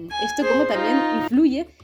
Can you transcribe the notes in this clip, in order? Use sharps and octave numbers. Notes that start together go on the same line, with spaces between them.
G#5
G#4 C5
D#4 F4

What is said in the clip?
esto como también influye